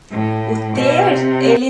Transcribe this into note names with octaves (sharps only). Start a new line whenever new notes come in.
A2
B2
C3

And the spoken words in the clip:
O ter, ele